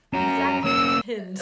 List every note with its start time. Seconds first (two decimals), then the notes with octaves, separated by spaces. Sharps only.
0.14 C#4 F#4 A#5
0.65 A#3 C#4 E6